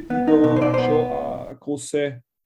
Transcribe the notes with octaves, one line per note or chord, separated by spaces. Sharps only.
B3
D#4
B2
C5
B2 D5
C5
B3